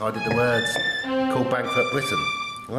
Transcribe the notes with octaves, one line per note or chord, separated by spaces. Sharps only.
G#5
A6
C4
D6
D6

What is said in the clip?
I did the words, called Bankrupt Britain. Well,